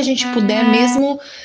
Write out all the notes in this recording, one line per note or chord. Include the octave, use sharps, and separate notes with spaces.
B3
B3